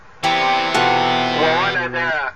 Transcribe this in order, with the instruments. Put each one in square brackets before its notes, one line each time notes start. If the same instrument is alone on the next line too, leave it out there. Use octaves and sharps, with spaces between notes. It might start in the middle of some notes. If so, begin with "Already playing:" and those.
[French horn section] C3 [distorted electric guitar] E3 B3 [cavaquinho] E4 G4 D5
[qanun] B2 A4 C#6 [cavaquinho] F4 G4 F#5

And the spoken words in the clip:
وولد